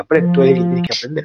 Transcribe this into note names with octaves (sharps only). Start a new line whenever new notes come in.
F3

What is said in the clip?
aprende, tú eres el que tienes que aprender.